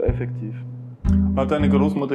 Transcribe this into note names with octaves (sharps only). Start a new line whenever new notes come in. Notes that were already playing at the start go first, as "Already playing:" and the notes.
B2
E2 G3
F2 G3